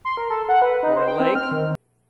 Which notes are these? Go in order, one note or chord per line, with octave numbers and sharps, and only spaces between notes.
C6
A#4
A4
F#5
B4
D#4
C5
G5
C4
F6
D#3